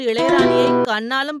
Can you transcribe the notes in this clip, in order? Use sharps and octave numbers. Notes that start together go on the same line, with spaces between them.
E4
F4
B2 E4 G4
B3